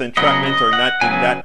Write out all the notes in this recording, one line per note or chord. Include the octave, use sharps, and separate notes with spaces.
C#3 F#3 B3 D#5
D#5
F#5
C#3 F#3 B3 G#5